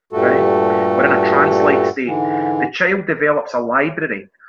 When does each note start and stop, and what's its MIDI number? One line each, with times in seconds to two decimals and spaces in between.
0.13 1.89 43
0.13 1.89 46
0.13 1.89 55
0.13 1.89 57
0.13 1.89 66
0.13 1.89 69
2.05 2.65 44
2.05 2.65 50
2.05 2.65 52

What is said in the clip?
right? We're in a trance-like state. The child develops a library